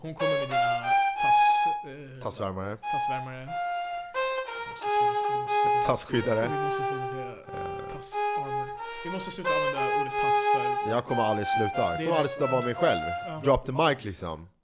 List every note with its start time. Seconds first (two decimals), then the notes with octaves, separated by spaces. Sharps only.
0.19 C#5
0.53 F5
0.85 G5
1.18 G#5
2.84 G#5
3.49 F5
4.15 C5
4.49 A#4
4.82 G#4
5.48 G#4
6.14 A#4
6.47 G4
7.46 G4
8.13 G#4
8.45 G#4
8.79 A#4
9.45 C5
9.78 G#4
10.11 G#4
11.10 G5
11.43 G5
11.75 F5
12.09 C#5
12.42 E5
12.75 F5